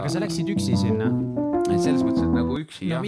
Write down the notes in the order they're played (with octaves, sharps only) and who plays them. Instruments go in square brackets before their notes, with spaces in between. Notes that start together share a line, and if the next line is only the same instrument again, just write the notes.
[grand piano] E3
E3
E4
G2
G2
A3
B2
B2
D4
F4
F3
C4
E4
E2
B3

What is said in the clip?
aga sa läksid üksi sinna, et selles mõttes, et nagu üksi no jah.